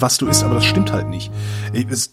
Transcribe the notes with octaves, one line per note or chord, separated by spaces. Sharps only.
G#1 D#4
G#2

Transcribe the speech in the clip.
was du isst, aber das stimmt halt nicht. Es